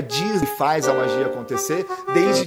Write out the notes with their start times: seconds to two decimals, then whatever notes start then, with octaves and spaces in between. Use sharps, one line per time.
0.10 G#4
0.81 A#3 D4 G4 C5
1.53 G4
1.71 G4
1.89 F#4
2.07 G4
2.24 A#2 G3 C4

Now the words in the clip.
Disney faz a magia acontecer, desde